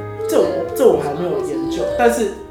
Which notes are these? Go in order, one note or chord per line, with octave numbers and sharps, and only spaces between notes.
A4
D5
C#5
B4
A4
F#4
G#4
F#4
E4
D5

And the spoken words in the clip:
这我这我还没有研究，但是